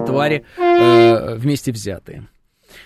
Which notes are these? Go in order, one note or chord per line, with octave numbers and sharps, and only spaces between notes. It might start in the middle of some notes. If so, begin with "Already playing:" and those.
Already playing: A#2 G3 A#3
F4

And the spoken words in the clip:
твари э, вместе взятые.